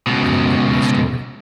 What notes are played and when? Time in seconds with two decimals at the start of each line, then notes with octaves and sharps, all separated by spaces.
0.07 C#2 B2